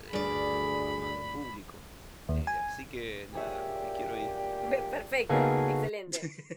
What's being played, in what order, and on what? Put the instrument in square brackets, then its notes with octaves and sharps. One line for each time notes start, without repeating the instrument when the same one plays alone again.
[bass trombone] D2 [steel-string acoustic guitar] G2 D5 [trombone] G#4 [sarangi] B5
[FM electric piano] D#2
G#5
[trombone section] A#2 D4 G4 [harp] G#4 C#5 E5
[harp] C#3 F5 [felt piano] A#3 B3 D#4 [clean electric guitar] F#4 G#4 A4